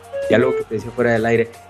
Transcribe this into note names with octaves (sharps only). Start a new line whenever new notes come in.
C#5
A4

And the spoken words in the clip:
ya lo que te decía fuera del aire,